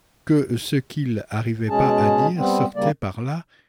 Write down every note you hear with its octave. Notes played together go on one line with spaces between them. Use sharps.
B2 G#3 C#4 G#4 A5
G3 B3 C4
C#3 G3 A#3 D5